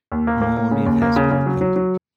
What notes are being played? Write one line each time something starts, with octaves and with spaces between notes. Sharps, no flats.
D#2
A#3
A#3
A#3
C#3
D#2
A#3
C#3
C#3
F#3
F#3
F#3